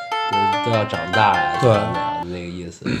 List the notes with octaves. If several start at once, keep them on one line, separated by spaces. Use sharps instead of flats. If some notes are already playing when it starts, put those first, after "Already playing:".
Already playing: F5
A4
A4
D4
C4
F4
C4 G5
F4
A3
A3
D4